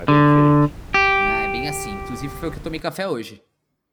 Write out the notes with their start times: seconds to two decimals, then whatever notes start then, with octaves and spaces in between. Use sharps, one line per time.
0.08 D3
0.94 G4